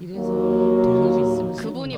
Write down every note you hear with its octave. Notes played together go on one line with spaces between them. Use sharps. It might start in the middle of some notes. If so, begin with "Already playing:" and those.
D#2 F#3 A#3